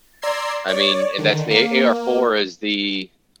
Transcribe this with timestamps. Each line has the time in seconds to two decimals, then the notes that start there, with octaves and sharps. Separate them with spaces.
0.22 D5 A#5 C6 E6 G#6 C7
0.68 C#5 D5
1.18 D3 D#3
1.51 A#3